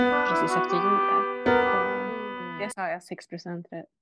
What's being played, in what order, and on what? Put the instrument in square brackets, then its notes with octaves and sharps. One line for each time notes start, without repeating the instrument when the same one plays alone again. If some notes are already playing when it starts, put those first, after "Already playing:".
Already playing: [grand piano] B3
[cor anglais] D4
E4
F#4
G4
[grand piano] B3 [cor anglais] A#4
[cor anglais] G4